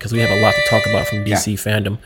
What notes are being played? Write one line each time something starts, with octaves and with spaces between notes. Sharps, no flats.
D5 B6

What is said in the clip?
because we have a lot to talk about from DC fandom.